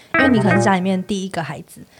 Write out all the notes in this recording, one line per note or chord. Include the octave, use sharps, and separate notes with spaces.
E4
F2 D#4
F#2
C3
B2
A#2 D#4